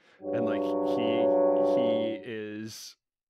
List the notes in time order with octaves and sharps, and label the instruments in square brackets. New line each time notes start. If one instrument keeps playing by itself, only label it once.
[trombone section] G2 F#3